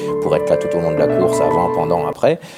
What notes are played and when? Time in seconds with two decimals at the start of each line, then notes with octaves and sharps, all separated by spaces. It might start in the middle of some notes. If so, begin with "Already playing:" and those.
Already playing: D3 F#3 A3 D4 B5
0.08 C6
0.26 B5
0.38 D5
0.50 C5
0.62 D5
0.74 D5
0.85 C5
0.97 B2 A3 D4 D5
1.10 E5
1.21 C6
1.33 B5
1.42 A5
1.51 B5
1.60 C6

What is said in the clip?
pour être là tout au long de la course, avant, pendant, après.